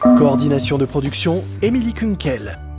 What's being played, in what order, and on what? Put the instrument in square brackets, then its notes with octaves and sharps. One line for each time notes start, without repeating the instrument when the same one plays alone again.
[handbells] B3 D#5 D6